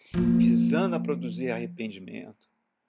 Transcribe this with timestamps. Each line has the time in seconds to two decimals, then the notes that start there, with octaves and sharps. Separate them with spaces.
0.14 F3 A#3